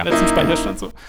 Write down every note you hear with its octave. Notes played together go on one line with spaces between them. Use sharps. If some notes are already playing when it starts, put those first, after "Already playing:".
F#2 A#3 D#4 E4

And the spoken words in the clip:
den letzten Speicherstand so,